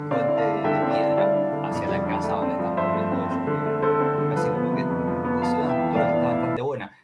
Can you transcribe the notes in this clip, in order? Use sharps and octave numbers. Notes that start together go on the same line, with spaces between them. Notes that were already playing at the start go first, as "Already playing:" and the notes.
Already playing: D3
C4 D5 F5
E4
F5 A5
A3
D3 E5 G5
C4
D5 F5
E4
G3 D5 F5
D4
D3
F2
G3
D4
A3
C4
F3
G2 C5 E5
A3
C4
C4
D3
A3
D3 A4 C5
C4
D3
F3 B4
B3
C3
F2
F3
B3
B3 F5 A5
E4
E5 G5
E3
A2 D5 F5
B3
E4